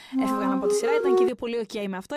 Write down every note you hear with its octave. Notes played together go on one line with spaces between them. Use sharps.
C4
G#4
A#4
F#4